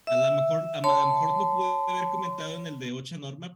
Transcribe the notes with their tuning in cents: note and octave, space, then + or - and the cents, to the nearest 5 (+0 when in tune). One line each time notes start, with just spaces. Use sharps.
E5 +0 E6 +0
C#5 +0 A5 -5 C6 -30